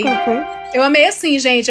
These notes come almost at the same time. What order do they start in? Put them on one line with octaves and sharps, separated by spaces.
G5 G4 F4 F5